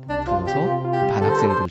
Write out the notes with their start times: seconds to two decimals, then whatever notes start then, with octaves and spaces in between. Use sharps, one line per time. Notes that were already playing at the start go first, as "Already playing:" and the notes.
Already playing: C3
0.09 C2 D4
0.27 F3 F4
0.47 C3 G4
0.65 C3 F4
0.85 F4
0.93 G4
1.03 G3
1.21 D3 A4
1.29 C5
1.39 D4 A4
1.50 C5